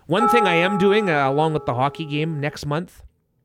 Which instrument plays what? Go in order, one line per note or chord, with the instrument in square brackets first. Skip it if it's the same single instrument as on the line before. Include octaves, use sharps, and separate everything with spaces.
[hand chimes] G#4 G#5 E6